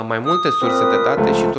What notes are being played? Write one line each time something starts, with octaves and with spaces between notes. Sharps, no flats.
D#6
A#2 C4 A#4 B4
C#2 F3 A3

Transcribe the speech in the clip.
mai multe surse de date și tu